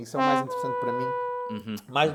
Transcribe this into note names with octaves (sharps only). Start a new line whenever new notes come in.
C4
B4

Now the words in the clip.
Isso é o mais interessante para mim. Uhum, mais uhum.